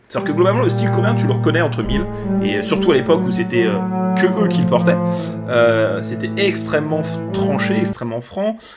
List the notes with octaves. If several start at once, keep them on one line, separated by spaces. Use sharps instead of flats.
A#2 G3
A2 G#3
G3
G3
F#3
A2 F#3
F3
F3
A2 E3
A2 E3
G3